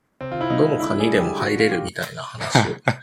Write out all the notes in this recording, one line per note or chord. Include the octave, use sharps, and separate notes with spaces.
C3 C4
F4
C3 E4
D#4
G#3
D3 E4
G3 G#4
G#4
D3 G4
A#2 F#4
A#2 F4
G4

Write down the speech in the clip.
どの鍵でも入れるみたいな話を